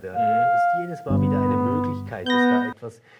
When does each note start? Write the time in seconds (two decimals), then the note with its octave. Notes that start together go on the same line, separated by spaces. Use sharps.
0.15 F5
1.09 G1 G2 B3
2.26 B3 G6 A#6